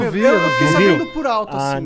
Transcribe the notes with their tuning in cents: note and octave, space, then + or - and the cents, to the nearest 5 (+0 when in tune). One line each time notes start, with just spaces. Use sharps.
C5 +0